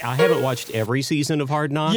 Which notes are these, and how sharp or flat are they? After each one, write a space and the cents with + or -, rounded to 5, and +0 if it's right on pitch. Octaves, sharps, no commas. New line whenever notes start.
A#4 +25 C#5 +5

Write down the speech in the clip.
I haven't watched every season of Hard Knocks.